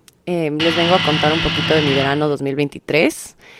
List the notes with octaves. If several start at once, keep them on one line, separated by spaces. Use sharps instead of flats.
E2 G2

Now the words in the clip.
em, les vengo a contar un poquito de mi verano 2023